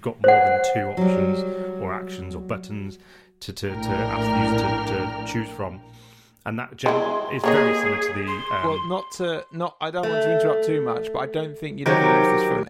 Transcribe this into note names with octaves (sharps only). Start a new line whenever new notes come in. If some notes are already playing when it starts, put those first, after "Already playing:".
C5 F#5
F#3 G3
A#1 A2 D4 A#4 G5 F6
G#3 E4 C6
A#3 G#4 C#5 D#5
C6
A3
D#3 F#3 G4 A#4 C5